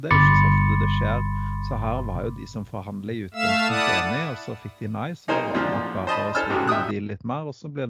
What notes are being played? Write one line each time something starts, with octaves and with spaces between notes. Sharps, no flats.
G1 B5 C6 D6 A6 C#7
A3 E5 F5 E6
E4 D5 F#5 A5 D#6
B1 D#4 G#4 A#4 C5 G#5
F2 A#2 D3 F3
C5 D#5 A5 B5
A4 C5 G#5 A5 E6 F6
C#2 G#2 C#3 F#4 G4
E5 G5 D#6 F#6